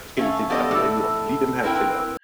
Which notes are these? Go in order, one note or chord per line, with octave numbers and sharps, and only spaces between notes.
A3 C#4 F5
B3 G4 A4 D5 D#5
A2 A4
C4 E4 A#4 B4 G5